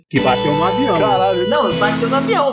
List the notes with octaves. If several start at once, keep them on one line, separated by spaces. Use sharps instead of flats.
A#1 G3 D4 A4 B4
C3 E3 A3 A#3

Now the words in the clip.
Que bateu no avião. Caralho. Não, bateu no avião.